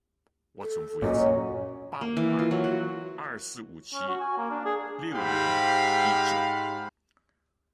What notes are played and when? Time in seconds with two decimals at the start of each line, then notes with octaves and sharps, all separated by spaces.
0.62 A4
1.02 F#2 A#2 F#3 C#4 D#5
2.01 A#3
2.17 E3
2.39 F4
2.51 F#3
2.64 F#4
3.94 C#4
4.09 F#4
4.21 G#5
4.38 A#3
4.51 D4
4.66 G#4
5.13 G#2 G4 C5 F5 F#5 B5